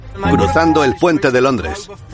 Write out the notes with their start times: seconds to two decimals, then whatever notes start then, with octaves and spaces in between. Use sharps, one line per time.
0.25 F2 G#5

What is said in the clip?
cruzando el puente de Londres.